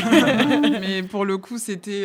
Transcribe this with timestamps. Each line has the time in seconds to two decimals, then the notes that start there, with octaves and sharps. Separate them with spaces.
0.02 F4
0.13 D#4
0.23 D4
0.34 A3
0.44 D4